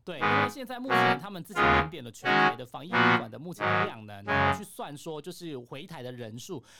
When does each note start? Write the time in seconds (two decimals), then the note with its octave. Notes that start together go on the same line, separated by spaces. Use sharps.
0.20 G#2 D#3 G#3 B3
0.88 B2 F#3 A#3 C#4 F#4
1.55 D#2 C#3 G#3 B3 F4
2.24 D#3 G#3 C#4 F#4
2.92 A#2 F3 B3 F#4
3.59 G#2 D#3 F#3
4.26 F#2 C#3 G#3